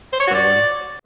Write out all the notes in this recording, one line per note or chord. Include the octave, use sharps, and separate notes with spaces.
C5
C#5
F#4
D5